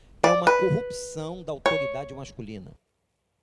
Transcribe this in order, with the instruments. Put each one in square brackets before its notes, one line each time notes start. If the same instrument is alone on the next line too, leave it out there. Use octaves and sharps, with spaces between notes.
[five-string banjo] D5
B4
C#5